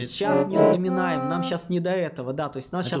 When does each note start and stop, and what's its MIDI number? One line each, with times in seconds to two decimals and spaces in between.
0.24 0.41 49
0.24 0.41 54
0.24 0.41 62
0.52 0.72 50
0.52 0.72 51
0.52 0.72 54
0.52 0.72 56
0.52 0.72 57
0.52 0.72 64
0.85 1.48 60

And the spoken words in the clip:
30 Сейчас не вспоминаем, нам сейчас не до этого, да, то есть нас Это сейчас